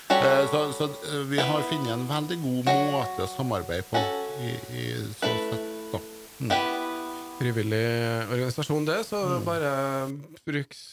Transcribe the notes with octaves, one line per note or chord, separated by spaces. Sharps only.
G3 C#4 F#4 A4 C#5
B3 E4 B4
F#3 C#4 F#4 C#5
C#4 F#4 A4
A3 E4 B4
B3 E4 G4 B4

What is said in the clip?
Så, så vi har funnet en veldig god måte å samarbeide på i, i så sett, da. Mm. Frivillig organisasjon, det, så bare bruk,